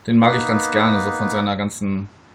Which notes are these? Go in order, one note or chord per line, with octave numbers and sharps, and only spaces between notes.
A#3 B3 D#4 B4